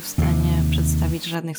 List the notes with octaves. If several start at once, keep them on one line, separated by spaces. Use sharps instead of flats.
D#2 C3